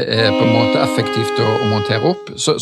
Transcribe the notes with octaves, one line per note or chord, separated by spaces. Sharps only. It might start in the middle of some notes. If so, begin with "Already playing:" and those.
C4 D#4
G#4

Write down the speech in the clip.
er, på en måte effektivt å, å montere opp. Så,